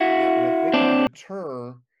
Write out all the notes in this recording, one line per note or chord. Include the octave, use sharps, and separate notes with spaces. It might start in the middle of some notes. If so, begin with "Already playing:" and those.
Already playing: E4 F#4
C4 D4